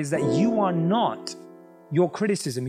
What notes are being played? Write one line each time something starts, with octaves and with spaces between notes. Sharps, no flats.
F3 F#3 C4 E4 F4 A4